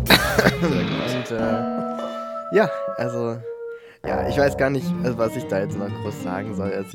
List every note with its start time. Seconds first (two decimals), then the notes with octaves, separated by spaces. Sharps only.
0.23 C3
0.42 G#4
0.57 F3
0.73 D#3 F#3 C4 A#4
0.87 A3 C4 D#4
1.02 G#4 A4 D5 D#5
1.39 D#3 A#3 B3 E5
1.99 D5
2.55 C#5
3.41 A#4
4.04 C2 F#2
4.80 F3
4.94 D2
5.21 D#4
5.40 D#3
5.69 A2
5.89 A#4
6.05 D3
6.20 C4
6.46 F#2
6.65 A4